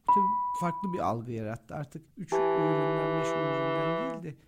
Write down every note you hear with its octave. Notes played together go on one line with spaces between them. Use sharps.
B5
E3 G4 G#5 A5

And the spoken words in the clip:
Bu tabii farklı bir algı yarattı. Artık 3 o üründen 5 o üründen değil de